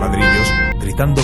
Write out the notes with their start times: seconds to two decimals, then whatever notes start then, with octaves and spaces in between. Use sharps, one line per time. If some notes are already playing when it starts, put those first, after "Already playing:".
Already playing: G#2 D#3 F#3
0.21 C5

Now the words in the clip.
ladrillos, gritando